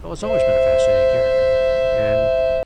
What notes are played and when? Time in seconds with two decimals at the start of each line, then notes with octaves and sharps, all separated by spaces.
0.22 C5 E5